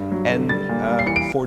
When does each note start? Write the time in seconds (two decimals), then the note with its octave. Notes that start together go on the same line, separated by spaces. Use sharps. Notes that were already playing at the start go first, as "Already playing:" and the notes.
Already playing: G2
0.11 F#3
0.30 D3
0.49 G3 A6
0.69 A#2
0.88 G3
0.99 C7
1.06 E3 C#7
1.16 D7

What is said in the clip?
En uh, voor